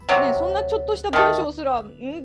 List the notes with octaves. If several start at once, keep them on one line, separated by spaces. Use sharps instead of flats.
C3 F#3
D#3 A3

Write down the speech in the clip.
ねそんなちょっとした文章すらん？